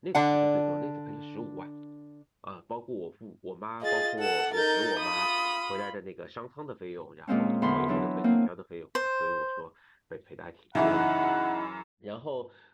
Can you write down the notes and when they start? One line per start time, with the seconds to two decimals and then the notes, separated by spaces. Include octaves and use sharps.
0.15 D3 D4 F#5
3.82 F4 G#4 D#5 A6
4.19 A4 F#5 E7
4.54 D#4 A#4 G6 A6
4.99 F4 B5 D#6
7.27 A#2 G#3 A#3 C4 C#4
7.62 E2 D3 B5 C6
7.88 E3 F#3 D4 E4
8.24 A#3 C4
8.95 C5
10.75 F#2 C#3 E3 D#4 E4 F#4 F#5 B5